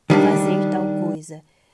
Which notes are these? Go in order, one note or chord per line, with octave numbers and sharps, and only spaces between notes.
D#3 G3 D4